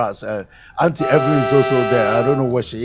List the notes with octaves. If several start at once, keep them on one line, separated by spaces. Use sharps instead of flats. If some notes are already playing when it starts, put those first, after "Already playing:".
G4 E5